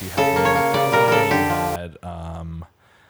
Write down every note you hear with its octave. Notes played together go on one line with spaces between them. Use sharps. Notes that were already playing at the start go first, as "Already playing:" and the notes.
C#3 A4
A#3
C#5
A#3
C#3 D5
G3 A#4
C#3 A4 A#4
D3 G4
F3